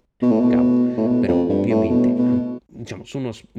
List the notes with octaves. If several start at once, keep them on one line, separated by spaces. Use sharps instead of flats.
B2
A2
B2
A2
B2
F2
G2
A2
B2
B2